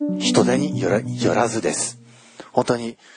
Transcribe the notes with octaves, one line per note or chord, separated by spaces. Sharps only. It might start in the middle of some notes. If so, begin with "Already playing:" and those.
Already playing: D4
F#3
B3
F#3
D4
B2
B2
B2
A#3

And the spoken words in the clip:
人手によらずです。本当に、